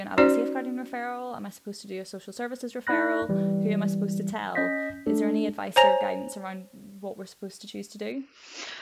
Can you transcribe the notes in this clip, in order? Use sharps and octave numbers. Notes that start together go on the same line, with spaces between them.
C#4 D#4 F#4 C5 D5
D#4 E4 D5 B5 F#6 A#6
E3 G3
C#4 D#5 G6 A#6 B6
A3 D4 A4
C5 C#5 G#5 A#5 A#6 F7